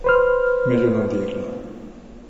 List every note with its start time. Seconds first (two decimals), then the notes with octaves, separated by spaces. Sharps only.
0.04 B4 C5 F6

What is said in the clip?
Meglio non dirlo.